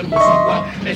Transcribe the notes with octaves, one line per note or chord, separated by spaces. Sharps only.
D#5 E5 C6 C#6